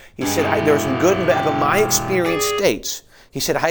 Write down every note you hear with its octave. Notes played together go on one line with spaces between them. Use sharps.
G2 G#3
B2 E4
G4
G#4 D5